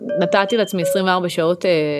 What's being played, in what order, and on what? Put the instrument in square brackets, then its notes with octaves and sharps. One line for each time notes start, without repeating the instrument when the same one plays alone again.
[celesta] D5
G7
C#5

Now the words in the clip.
נתתי לעצמי 24 שעות uh,